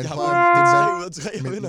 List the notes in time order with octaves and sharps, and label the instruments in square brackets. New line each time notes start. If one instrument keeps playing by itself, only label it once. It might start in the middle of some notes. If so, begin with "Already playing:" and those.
[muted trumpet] F4